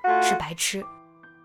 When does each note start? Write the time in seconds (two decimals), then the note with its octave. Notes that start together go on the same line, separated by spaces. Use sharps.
0.01 F#4
0.05 A3
0.08 F4